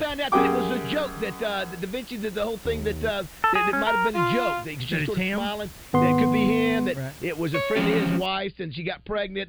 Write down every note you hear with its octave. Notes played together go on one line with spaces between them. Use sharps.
F#2 G4 G#4 G5 D6
D#2
A4
G#4
C#4
A#4
F4
G#1 B3 C6
C#5
E3 F3 G#3 C4 C#4 G4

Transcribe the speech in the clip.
found out that it was a joke that uh, that Da Vinci did the whole thing that uh, that it might have been a joke. That she That sort of him? smiling. That it could be him. That Right. it was a friend of his wife's and she got pregnant.